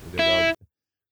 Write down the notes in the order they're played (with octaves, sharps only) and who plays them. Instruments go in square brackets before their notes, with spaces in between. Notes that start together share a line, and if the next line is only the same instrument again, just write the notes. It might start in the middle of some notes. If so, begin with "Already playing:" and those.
[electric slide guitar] E4